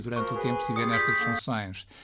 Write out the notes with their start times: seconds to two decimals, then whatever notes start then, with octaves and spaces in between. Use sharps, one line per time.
0.16 F3 F#4 A#4 C#6
0.35 G#4 B4
0.76 G3 F4 G#4 D#6 C#7
0.92 G6 B6
1.19 D3 A#3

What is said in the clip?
durante o tempo que estiver nestas funções,